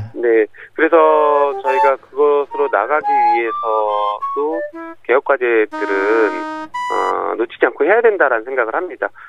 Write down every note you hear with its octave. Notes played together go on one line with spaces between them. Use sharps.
C#5
G4
C#5 A5
A#5
C5
G#5
D6
C6
C#6
D5
E4
D#4
B5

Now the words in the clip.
네, 그래서 저희가 그것으로 나가기 위해서도 개혁 과제들은 어, 놓치지 않고 해야 된다라는 생각을 합니다.